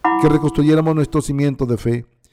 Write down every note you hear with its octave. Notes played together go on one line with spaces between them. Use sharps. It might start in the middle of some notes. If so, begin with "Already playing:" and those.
E4 F#5 B5 D6